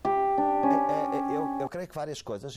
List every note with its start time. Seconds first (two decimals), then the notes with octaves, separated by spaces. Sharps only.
0.05 G4
0.38 D4
0.63 C#4